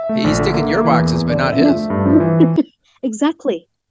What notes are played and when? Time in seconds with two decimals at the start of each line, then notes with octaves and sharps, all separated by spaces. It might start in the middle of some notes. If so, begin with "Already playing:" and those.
Already playing: E5
0.09 A3
0.24 A#1
0.39 D3
0.54 A#3
0.69 A#3
0.85 E3
0.99 E2
1.14 E2
1.30 D3 D5
1.45 D3
1.52 E5
1.60 F3
1.75 A3
1.90 G2
2.06 F3
2.20 E3